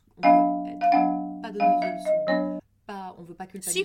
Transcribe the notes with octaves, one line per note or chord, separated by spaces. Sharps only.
F#3 B3 D4 F5
F5
F#3 B3 D4 F#5
F#3 B3 D4 F5
E5
D#5
F#3 B3 D4 C#5